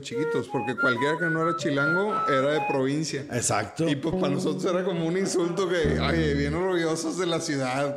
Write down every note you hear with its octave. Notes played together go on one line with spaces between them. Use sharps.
A#4
G#5
F6
B5
F#6
E6
D5
F6
E6
G#5
F#3
D#2